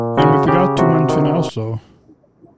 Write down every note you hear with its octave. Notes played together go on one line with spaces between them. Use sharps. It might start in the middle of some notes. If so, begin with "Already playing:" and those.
Already playing: A#2
C#3 F#4
C#3 G4
C3 F#4
D#3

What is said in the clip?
And we forgot to mention also,